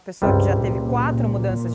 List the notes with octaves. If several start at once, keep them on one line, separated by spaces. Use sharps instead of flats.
C#2 G2 C3 G3
A#2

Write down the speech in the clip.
pessoa que já teve quatro mudanças